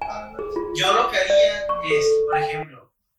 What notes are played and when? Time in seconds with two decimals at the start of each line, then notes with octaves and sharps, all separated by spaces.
0.02 G#5
0.39 G#4
0.56 F4
0.84 F#5
1.30 D5
1.69 C#6
1.90 A4
2.33 G5